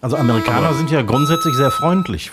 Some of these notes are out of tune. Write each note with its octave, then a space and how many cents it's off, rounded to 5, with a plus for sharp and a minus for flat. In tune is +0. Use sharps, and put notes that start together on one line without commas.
E4 -15
E6 -30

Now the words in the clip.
Also Amerikaner aber sind ja grundsätzlich sehr freundlich.